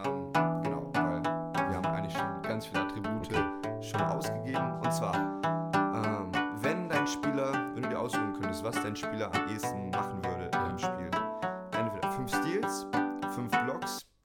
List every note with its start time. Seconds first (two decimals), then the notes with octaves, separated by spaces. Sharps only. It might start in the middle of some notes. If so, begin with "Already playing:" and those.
0.04 C#3
0.35 E3 B3 D4
0.65 C#3
0.94 E3 B3 D4
1.24 E3
1.54 G3 C#4
1.84 E3
2.15 G3 C#4
2.44 A3
2.74 D4 G4 B4
3.04 A3
3.34 D4 G4 B4
3.63 A2
3.94 E3 G3
4.24 A2
4.54 E3 G3
4.84 E3
5.13 G3 D4
5.43 E3
5.73 G3 D4
6.04 A3
6.33 D4 F#4 B4
6.64 A3
6.93 D4 F#4 B4
7.23 A3
7.53 D4 G4
7.83 A3
8.13 D4 G4
8.43 A3
8.73 D4 F#4 A4
9.03 A3
9.33 D4 F#4 A4
9.63 B2
9.93 G3 B3
10.23 B2
10.53 G3 B3
10.83 F#3
11.12 A3 E4
11.42 F#3
11.72 A3 E4
12.03 G3
12.32 B3 D4 G4
12.63 G3
12.93 B3 D4 G4
13.22 G3
13.52 B3 F#4 A4
13.82 G3